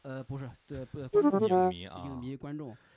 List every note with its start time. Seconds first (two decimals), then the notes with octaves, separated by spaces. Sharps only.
1.14 G#4
1.23 D4
1.31 G3
1.40 A3
1.49 F#3